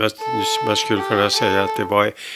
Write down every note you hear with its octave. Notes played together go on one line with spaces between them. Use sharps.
A4
G4
A4